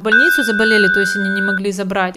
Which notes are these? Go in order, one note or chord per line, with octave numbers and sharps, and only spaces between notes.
F#6 G6